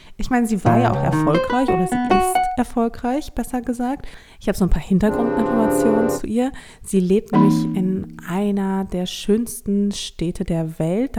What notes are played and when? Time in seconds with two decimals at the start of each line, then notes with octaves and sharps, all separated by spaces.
0.66 A#2
0.93 C#2
1.12 D#3
1.35 C5
1.50 B4
1.68 F#4
1.92 B3
2.11 F#4
2.35 F#5
5.05 G2 C#3 F3 C4 D4
7.33 E3 A#3 C4 D#4 B5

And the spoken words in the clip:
ich meine, sie war ja auch erfolgreich oder sie ist erfolgreich, besser gesagt. Ich habe so ein paar Hintergrundinformationen zu ihr. Sie lebt nämlich in einer der schönsten Städte der Welt.